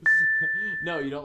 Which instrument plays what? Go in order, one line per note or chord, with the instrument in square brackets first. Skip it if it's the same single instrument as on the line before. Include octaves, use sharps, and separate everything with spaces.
[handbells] A6